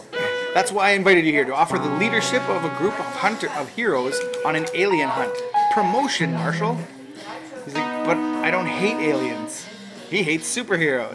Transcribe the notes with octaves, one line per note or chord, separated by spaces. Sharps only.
B4
C3 F#3 C#4
B4
A#5
B4
G#5
E3
B3 D#4